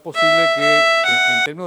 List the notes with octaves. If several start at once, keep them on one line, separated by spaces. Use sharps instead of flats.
E5
E5
F#5